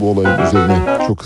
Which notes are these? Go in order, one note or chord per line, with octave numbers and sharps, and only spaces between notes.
A#2 C4 B4 F5
C#3 E3 G3 E4 F#4
F#4 A4 B4
F#3
B2 C#4
C4 D#4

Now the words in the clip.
bu olayın üzerine çok